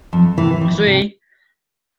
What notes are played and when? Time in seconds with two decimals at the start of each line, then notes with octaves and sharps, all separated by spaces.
0.13 F2
0.38 C3 E3
0.61 F2
0.87 C3